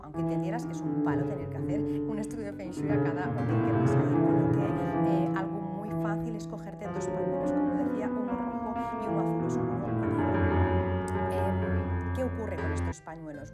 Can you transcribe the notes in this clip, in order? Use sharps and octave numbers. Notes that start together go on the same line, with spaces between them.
E3
D#3
D3
C#3
D3
D#3
D3
C#3
A#2
A#2
A2
A#2
C3
C#3
D3
E3
C#3
C#3
F3
F3
E3
E3
F3
F#3
F#3
C4
C#4
D4
C#4
C4
B3
B3
A#3
A#3
A#3
A3
E3
B2
A#2
A#2
A2
G2
F#2
F2
F#2
F#2
F#2
F2
F2